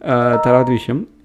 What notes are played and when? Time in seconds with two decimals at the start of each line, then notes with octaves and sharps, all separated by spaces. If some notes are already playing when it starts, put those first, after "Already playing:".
0.11 E6
0.22 D#5
0.33 A#5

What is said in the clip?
తర్వాత విషయం.